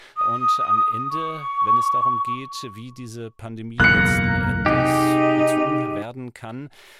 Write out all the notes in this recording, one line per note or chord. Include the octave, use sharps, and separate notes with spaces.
D#6
C#6
F#1 B1 E2 A#3 F#6 C#7
C3 D#4 G4 G#4